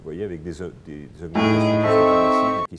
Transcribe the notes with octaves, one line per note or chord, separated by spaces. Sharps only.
A2 D#4 G#4 D#5 D7
C4 A4 E5 C#6